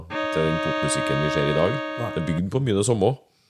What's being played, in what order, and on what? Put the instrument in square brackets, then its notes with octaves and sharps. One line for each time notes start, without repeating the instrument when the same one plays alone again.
[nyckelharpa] D#4 C#5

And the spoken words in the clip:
til den popmusikken vi ser i dag. Nei. Det er bygd på mye det samme.